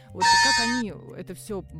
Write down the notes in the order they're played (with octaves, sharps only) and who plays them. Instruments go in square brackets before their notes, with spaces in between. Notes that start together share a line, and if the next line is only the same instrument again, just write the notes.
[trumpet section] D#4 [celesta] A#5 A6